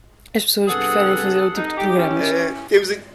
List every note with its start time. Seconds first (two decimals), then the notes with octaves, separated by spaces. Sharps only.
0.68 G2 C3 B3 G#4 A4 F#5
1.55 D#4
1.77 G4
1.97 C#4 E4